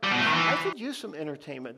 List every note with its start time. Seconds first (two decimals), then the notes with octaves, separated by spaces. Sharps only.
0.03 G3
0.11 B2
0.19 A3
0.26 D#3
0.34 E3